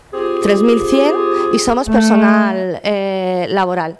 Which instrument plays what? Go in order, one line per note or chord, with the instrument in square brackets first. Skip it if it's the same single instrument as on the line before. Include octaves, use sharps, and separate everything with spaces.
[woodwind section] C4 F4 G4 G#4
A3